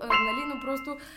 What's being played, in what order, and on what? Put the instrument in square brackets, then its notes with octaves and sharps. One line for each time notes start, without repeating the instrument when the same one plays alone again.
[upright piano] C6 E6 C7 E7 F7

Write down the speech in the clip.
а, нали, но просто